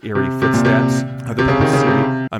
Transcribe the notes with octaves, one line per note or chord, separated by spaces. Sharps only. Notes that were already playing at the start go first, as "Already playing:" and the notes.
C3
C3
A#2
C3
C3
C#3
D#3
C#3
C3